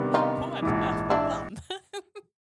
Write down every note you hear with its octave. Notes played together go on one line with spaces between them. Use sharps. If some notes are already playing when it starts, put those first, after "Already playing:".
Already playing: C3 D#3 G3 B3 D4
D#4 F4
A#1 G#2 E3
D4 E4